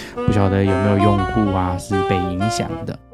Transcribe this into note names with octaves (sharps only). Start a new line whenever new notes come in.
B3
C3
F4
F#4
C#4
G4
F4
E3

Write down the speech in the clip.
不晓得有没有用户啊是被影响的。